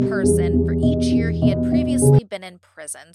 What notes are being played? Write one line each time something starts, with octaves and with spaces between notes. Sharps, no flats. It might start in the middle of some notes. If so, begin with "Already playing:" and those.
Already playing: B2 G3
E2
E2
B2
E2
B2
B2
C#3